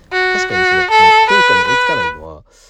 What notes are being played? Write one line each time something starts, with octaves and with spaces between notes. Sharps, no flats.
F#4
F#4
A4
B4
B4